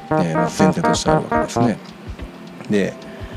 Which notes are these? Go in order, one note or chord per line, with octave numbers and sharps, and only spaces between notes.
D#3
A#3 D#4
D#3
A#3 D#4
D#3
A#3 D#4
A#2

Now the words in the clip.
え、まず前提としてあるわけですね。で